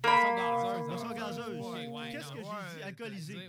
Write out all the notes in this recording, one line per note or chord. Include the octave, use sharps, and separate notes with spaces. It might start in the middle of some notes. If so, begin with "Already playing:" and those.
A#3 B5